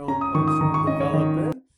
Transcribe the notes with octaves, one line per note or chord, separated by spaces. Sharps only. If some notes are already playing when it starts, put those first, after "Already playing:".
C#4 A#5
D#6
D#3 C#6
D#6
D#3 A#5
C#6
C#4 D#5
C#5
D#3 D#5